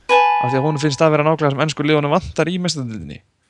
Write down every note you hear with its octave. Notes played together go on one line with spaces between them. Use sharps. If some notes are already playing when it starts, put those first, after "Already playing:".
B4 G#5 A5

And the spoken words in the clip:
af því að hún finnst að vera nákvæmlega sem ennsku liðunum vantar í mestandildinni